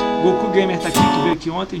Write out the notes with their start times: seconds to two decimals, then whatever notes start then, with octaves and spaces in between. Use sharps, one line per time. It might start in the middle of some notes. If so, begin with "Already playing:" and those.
Already playing: G#3 B3 E4 G#4 B4
0.94 E2 C#3 F#3 A3 D4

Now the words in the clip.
Goku Gamer tá aqui, que veio aqui ontem.